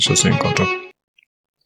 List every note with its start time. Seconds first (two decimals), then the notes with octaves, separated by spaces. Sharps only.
0.07 F#4
0.20 G#4
0.32 C#4
0.44 G#4
0.56 F#4